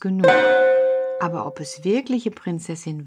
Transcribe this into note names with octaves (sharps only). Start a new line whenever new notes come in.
C5 F#5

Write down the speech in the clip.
genug, aber ob es wirkliche Prinzessinnen